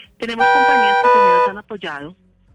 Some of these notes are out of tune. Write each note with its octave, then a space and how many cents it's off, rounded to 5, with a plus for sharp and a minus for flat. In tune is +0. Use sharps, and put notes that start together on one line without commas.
B4 -30 G5 +0
B4 +0 D#5 -25 A5 +0